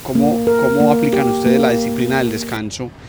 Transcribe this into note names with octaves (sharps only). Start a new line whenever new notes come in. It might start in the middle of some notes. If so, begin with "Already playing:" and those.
A#3
A#4
A#3
G4
A#3